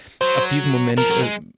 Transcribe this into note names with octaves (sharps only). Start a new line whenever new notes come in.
F#3 C5
F3 A#4
F#3
G#3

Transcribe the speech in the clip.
Ab diesem Moment äh,